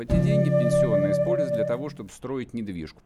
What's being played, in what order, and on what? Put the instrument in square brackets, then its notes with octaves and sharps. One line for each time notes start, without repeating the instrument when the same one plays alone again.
[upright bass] C#3 F3 [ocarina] D5